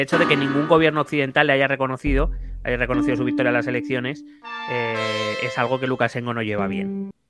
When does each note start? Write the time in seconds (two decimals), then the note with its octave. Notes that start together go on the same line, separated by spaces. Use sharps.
0.12 G2 A#2 B3 D4 D#4 F#4
2.06 F1
2.94 D4
4.44 A#3 A5
4.94 C5 E5
6.58 G3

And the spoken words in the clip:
hecho de que ningún gobierno occidental le haya reconocido, haya reconocido su victoria en las elecciones, eh, es algo que Lukashenko no lleva bien.